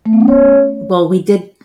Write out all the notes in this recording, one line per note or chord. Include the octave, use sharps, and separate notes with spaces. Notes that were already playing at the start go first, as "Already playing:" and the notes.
A3
B3
C#4
C#5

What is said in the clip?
Well, we did.